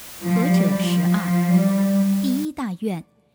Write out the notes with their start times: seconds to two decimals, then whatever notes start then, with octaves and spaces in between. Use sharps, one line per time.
0.24 F3
0.52 G3
0.80 F3
1.09 F3
1.51 G3